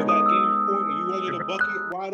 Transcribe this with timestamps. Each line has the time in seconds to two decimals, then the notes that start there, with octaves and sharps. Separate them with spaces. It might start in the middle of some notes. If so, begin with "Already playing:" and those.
Already playing: G#3 B3 D#4 A4 C#5
0.09 D#6
0.26 E6
1.61 F#6